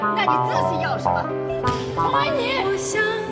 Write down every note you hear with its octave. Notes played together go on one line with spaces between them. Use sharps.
G#3
B2
F#2
F2
D#4
E5
B3
E3
C#3
C#4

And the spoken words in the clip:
那你自己要什么？成为你。我想